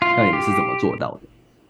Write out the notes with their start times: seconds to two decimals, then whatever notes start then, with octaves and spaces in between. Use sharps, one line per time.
0.02 F4
0.33 G4